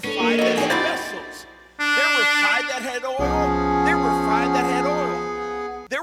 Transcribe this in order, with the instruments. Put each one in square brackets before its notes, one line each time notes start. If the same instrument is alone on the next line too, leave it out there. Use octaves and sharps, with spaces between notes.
[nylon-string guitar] B3 D4 A4 [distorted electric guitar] C#4
[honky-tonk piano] A#3
[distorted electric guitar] F2 E3 [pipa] F#4 D#5
[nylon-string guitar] D4 D#4 G4 [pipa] G#4
[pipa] E4 F#4 C5 [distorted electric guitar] D5 [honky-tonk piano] A6
[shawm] D4
[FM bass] C2 [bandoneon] F3 [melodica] B3 G#4 [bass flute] C#4